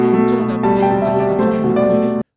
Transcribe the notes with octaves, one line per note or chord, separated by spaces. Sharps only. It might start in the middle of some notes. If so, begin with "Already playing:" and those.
Already playing: B2 A3
A3
B2
G3 A5
G5
C3
E5
C3
D5
A3 C5
B2
D5
A3